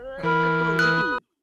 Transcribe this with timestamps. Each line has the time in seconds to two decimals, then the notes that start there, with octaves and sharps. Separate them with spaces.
0.23 E3 A#4 B5
0.79 B4 D#6 F#6